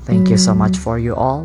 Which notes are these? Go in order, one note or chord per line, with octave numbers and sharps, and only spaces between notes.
F#3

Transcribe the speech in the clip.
thank you so much for you all